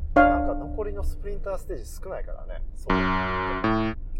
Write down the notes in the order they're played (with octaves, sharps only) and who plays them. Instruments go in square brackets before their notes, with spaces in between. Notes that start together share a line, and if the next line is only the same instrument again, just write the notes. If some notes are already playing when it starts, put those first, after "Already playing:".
[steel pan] D4 C#5 F5
[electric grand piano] F#2
A2